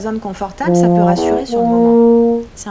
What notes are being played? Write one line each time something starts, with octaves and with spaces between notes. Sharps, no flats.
F3
E2
A#3